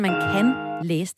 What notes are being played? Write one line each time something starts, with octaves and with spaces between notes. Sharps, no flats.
D#3 G#3 F5 E7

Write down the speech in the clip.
man kan læse